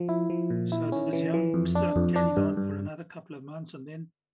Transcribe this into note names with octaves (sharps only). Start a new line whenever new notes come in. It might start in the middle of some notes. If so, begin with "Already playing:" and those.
Already playing: F3
E4
F3
A#2
E4
C#4
E3
E3
F2
D4
F2
D4
G2
G2